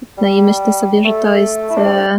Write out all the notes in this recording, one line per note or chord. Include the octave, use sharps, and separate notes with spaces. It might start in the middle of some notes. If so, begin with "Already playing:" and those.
G3
A3
E4
D4
C4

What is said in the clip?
No i myślę sobie, że to jest,